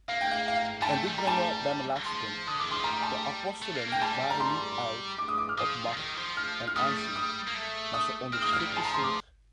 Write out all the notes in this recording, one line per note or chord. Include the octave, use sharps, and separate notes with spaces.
A#3 F5
G5
F5
F5
G3 A5
A3 G5
G3
A#5
G3 A5
F3 C6
D3 D#6
D#3 D6
F3 C6
G3 A#5
A5
A3
A#3
A#3 G5
G3 A5
A#5
C6
D6
D#6
D6
F6
F3 D#6
D#3
F3
F6
F6
G3 D#6
A3
G3
D#6
A#3
A3
D#6
C4 F6
A#3 D#6
F6
G3
F3 A5
A#5
C6
D6